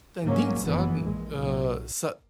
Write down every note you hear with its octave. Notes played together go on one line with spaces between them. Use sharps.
G#2 F#3 A#3 C#4
F#1 F#2 E3 B3
A#1 A#2 G#3
B1 A#2 F#3